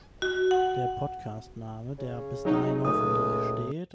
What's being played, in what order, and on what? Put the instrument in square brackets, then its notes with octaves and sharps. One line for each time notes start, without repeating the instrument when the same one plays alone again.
[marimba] F#4
F#5
[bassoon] C#3
[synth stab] F#3 D#4 [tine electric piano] G#4
[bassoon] C#2 [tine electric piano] A#2 A3 [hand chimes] D#6